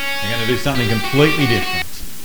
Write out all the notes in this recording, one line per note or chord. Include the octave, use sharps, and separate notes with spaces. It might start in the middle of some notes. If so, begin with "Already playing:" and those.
Already playing: C#4
G4
G4
F#4
G4
F#4
F#4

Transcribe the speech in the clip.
I'm going to do something completely different.